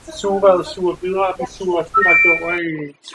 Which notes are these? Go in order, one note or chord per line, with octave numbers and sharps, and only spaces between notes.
E6
A#6
D7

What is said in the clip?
suret sur videre. Den suger direkte over i